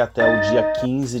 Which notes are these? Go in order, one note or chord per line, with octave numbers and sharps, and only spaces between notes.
D#4 D#5 A6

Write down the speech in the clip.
até o dia 15